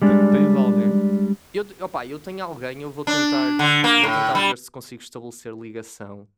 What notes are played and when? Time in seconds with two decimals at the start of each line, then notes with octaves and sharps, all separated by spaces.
0.02 G3 G#3 D4
3.07 D4
3.59 D3
3.84 A#3
4.03 A2
4.35 G3